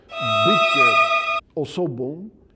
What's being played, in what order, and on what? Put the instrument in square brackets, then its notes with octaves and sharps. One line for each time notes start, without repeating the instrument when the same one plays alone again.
[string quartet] E5 D#6